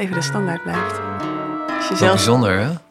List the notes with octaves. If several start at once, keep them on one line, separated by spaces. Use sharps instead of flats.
C#3 A#4 B4
G2 A3 A#3 G#4 C5 C#5 E5
D3 F#3 D#4
C4 E4 D5 D#5
F#3 G3 A3 D5